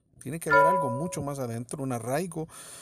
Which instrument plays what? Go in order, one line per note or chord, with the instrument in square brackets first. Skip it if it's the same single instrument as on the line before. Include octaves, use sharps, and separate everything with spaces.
[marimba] C#5 B5 F6 A6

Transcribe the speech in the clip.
Tiene que haber algo mucho más adentro, un arraigo